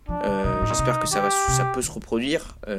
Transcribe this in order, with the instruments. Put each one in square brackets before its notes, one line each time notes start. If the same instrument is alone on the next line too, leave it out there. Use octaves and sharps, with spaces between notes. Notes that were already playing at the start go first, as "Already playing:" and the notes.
[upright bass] F3 [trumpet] D4
[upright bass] D3
[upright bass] C3 [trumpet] D#4
[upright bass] G2
A2
A#2
C3
D#3
[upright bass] D3 [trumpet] G4
[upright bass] C3
D#3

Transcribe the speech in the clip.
J'espère que ça, peut se reproduire,